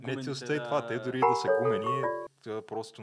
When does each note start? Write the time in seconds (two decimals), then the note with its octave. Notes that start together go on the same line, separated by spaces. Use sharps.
1.22 G4 A#4 F#5 G#5 A#5 B5
1.48 A4 C#5
1.65 A4
1.84 G4 C#6
2.03 F4 D5